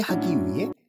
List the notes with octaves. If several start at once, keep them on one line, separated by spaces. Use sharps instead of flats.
A2 F#3 C#4 D4 E4 F#4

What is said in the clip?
하기 위해